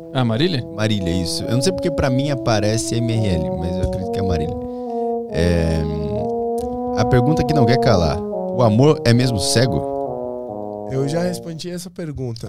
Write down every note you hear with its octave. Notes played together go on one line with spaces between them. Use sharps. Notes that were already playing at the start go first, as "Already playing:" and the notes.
Already playing: E3
E3
C#4
E4
F#3
F#3
A#3
B3
A#3
G#3
A#3
B3
A#3
G#3
F#3
D#3
C#3
C#3
B2
G#2
A#2